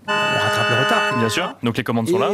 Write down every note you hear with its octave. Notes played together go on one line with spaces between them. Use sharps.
G#3 A5 F#6